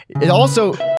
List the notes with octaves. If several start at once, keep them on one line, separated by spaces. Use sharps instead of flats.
C#3
B4
E5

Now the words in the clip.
it also,